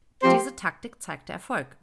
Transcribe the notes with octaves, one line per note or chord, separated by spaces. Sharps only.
F3 C4 G4 C5